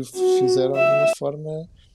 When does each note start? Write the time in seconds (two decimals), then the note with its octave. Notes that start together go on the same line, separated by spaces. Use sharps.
0.16 F#4
0.75 E5